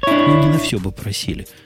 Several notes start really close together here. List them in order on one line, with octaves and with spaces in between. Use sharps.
C#5 E4 D4